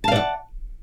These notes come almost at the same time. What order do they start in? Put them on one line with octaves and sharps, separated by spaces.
A5 F5 D5 F#5